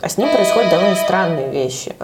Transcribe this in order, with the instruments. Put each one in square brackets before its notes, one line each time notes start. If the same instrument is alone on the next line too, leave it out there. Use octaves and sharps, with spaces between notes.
[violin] E4 D#5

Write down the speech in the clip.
А с ним происходят довольно странные вещи.